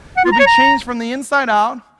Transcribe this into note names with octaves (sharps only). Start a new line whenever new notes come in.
F#5
F4
A#5
C#5
A#5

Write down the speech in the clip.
You'll be changed from the inside out.